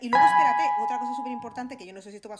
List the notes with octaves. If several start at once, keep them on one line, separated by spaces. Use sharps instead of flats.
G#5 B5